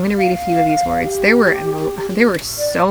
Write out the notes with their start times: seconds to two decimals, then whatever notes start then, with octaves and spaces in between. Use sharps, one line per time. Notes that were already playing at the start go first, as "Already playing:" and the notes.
0.18 F5
0.99 G4
2.58 D5